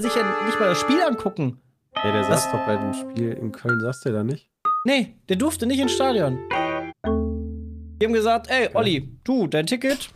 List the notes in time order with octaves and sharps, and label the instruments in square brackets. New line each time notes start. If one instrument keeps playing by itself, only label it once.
[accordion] D4 G#4 D5 [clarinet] A4
[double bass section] C4 [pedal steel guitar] D#5 E5 [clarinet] A5
[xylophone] F6
D#6
[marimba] F2
[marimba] F4 G4 [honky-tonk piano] A4
[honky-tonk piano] E3 G5 C7 [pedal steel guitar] B4 C#5 D#5
[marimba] D#2 A3 C4 A4 C#6